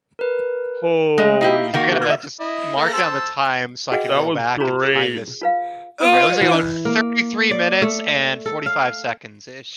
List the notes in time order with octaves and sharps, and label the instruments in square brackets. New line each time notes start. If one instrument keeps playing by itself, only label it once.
[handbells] A#4 B4
[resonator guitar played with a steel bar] G#3 [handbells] A3 D#5
[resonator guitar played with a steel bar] D#4 E4 G4 [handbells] F5
[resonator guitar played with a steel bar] D#3 A#3 F#4
[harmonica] E4 D#5
A3 A#3
C5 A5 E6
[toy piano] F#4 G#4 B4 D#5 F#5 G5
F4 A#5
G#4
F4 B4 F5
[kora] E3
A#3
D5
A3
A4
F5